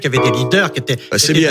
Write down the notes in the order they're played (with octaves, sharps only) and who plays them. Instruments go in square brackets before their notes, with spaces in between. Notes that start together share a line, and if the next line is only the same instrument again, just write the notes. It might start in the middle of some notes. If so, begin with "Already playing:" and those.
[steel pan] D#4 F#4 A4 B4 C#6 D6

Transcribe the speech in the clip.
qui avaient des leaders, qui étaient, bah, c'est bien.